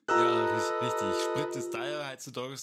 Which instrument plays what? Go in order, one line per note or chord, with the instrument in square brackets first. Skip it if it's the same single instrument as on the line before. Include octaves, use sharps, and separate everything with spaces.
[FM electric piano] F4 G4 [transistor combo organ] A4 B4 D#5 [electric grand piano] A#5 E6 F#6